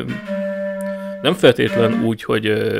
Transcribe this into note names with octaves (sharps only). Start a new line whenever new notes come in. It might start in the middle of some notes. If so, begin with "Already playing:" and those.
G#3
G3
G3
A#3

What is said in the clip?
nem feltétlen úgy, hogy